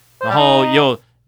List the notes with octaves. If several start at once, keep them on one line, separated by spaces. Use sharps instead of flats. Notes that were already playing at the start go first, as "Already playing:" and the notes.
C5
G3
D#4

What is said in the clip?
然后也有